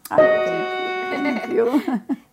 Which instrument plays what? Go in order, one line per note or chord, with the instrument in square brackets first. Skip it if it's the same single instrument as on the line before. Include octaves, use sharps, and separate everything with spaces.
[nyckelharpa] F#4 [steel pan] D#5